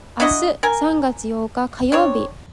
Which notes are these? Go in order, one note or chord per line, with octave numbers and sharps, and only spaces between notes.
D4 E4 F#4 D#5
A#4 G#5
C4 D4 C#5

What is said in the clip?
明日3月8日火曜日